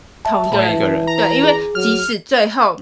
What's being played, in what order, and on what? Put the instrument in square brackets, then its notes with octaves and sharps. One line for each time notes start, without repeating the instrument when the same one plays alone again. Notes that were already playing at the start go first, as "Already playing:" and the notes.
[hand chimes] E5 A5
[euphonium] E3
[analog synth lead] A#5
[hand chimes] G#4
[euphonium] F#3 [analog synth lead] F6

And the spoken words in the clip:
同一个人。同一个人，对，因为即使最后